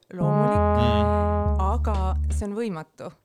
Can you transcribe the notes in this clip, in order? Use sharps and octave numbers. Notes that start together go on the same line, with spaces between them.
D3 G#3
E2
D2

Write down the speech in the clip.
loomulik. Mm aga see on võimatu.